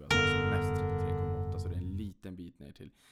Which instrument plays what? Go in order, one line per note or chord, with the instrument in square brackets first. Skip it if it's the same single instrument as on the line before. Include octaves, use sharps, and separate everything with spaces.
[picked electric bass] F1 G2 B3 [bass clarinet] D3 [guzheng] A#4